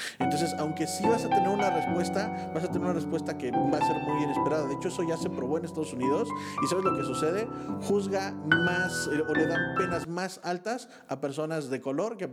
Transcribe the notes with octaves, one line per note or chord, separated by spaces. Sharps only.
F#2 E3 F#5
C2 C3 E3 A5
G5
F#5
F#2 E3
F#2 D3
D2 C3 E3 G5
A5
B5
C2 C3 E3 B5
F#2 E3
G2 D3 B5
C6
D6
D2 C3 E3 E6
G2 D3
E2 B2 F#6
D2 C3 E3 A6
G6
E6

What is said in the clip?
Entonces, aunque sí vas a tener una respuesta, vas a tener una respuesta que va a ser muy inesperada. De hecho, eso ya se probó en Estados Unidos y ¿sabes lo que sucede? Juzga más eh, o le dan penas más altas a personas de color que a